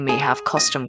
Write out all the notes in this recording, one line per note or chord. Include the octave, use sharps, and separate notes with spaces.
G#4
D#5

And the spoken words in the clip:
may have custom